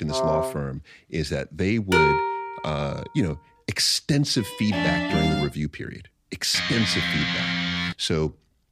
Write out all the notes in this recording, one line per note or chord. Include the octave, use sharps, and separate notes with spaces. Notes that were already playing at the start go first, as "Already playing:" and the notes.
C3
G4 A#4
B4
F2 D4 C#5 E5 G#5
G3 C4 D#4 F5
F2 D#5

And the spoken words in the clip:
in this law firm, is that they would, uh, you know, extensive feedback during the review period, extensive feedback. So